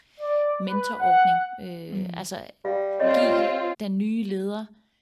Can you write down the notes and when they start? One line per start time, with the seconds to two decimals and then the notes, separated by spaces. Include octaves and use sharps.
0.20 D5
0.67 B4
1.00 F#5
2.65 G3 F5
3.00 C4 F4 C#5 D#5